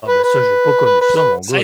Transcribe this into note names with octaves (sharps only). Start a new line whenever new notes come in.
B4
B4
B4
B4
B4